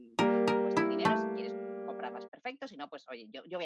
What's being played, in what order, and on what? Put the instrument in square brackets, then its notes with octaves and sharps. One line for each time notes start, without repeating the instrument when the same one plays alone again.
[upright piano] G3 A#3 [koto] A#4
[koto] A#4
E4
A3